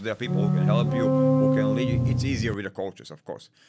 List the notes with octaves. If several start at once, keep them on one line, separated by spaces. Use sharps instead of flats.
D3 F#3
D3 C4
F#1 B1